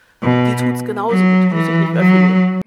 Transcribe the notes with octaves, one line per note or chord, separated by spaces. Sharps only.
B2
F#3
E3
F#3